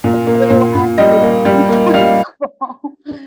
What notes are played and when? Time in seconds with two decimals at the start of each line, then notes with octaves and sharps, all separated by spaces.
0.04 A#2
0.27 A#3
0.50 A#2
0.75 A#2
0.98 G3 D#5
1.22 A#3
1.45 G3
1.69 A#3
1.94 G3 F5